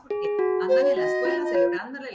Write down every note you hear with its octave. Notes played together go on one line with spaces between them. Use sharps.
G#4
G#4
F#4
C5
C#5
F#4 D#5
F4
D#5
F4 C#5